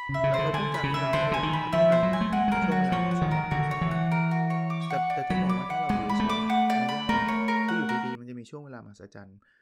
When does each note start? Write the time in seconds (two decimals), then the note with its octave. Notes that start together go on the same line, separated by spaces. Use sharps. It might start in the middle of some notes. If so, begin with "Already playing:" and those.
Already playing: B5
0.09 C#3
0.14 E5
0.24 C#3
0.34 D3 C5
0.54 D3 G#5
0.74 B5
0.83 C#3
0.94 E5
1.13 D3 C5
1.31 D3 G#5
1.43 D#3
1.53 B5
1.72 F3 E5
1.92 C5
2.03 F#3
2.13 G#5
2.21 A3
2.32 G#3 F#5
2.48 G#3
2.52 G3 A#4
2.62 F#3
2.72 F#4
2.92 F3 C#5
3.11 F#5
3.22 D#3
3.31 A#4
3.51 D3 F#4
3.71 C#5
3.81 E3
3.91 F#5
4.11 A#4
4.31 F#4
4.50 C#5
4.70 D6
4.90 F#5
5.10 D5
5.30 F#3 B5
5.49 D6
5.70 F#5
5.89 G#3 D5
6.09 B5
6.20 A3
6.29 D6
6.50 F#5
6.70 D5
6.89 B5
7.09 A3 A#4
7.28 C#5
7.48 A#4
7.68 F#5
7.89 A#4